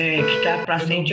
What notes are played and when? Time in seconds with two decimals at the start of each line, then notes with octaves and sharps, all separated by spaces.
0.18 A3 B4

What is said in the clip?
É, que está para ser indicado.